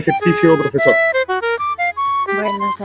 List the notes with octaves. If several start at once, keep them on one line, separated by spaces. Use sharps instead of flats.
G5
G#4
E5
C5
F#4
A#4
D6
F5
C#6
G4
B5
C6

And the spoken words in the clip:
ejercicio, profesor. Bueno, se